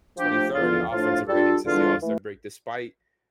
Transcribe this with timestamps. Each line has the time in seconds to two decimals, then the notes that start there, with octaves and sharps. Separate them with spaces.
0.17 F3 A3 D4 G4
0.53 E2 D3 F3 B3 F4
0.90 A2 F3 A3 D4 F4
1.28 G3 D4 F4 A4
1.64 E2 D3 G3 D4 F4
2.02 E3 A3